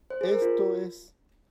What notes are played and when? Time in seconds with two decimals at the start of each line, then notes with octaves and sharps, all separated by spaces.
0.10 C5
0.21 G#4
0.31 A#4
0.42 F4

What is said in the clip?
esto es